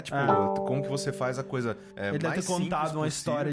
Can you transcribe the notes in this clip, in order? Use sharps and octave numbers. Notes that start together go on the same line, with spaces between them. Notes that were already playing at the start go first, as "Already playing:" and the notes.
G3 A4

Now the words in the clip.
Tipo, Ah. como que você faz a coisa é, Ele deve mais ter contado uma possível, história